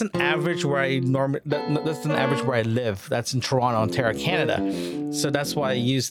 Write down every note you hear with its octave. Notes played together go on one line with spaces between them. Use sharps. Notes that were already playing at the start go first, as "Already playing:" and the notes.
F3
C#3 B3 A4
A#3 D4 C#5
F2
C#2
D#3
G2
F2
D3
F1
G#1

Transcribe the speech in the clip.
an average where I norm- that, that's an average where I live. That's in Toronto, Ontario, Canada. So that's why I use